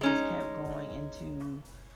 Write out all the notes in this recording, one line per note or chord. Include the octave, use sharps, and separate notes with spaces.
G#3 C#4 D#4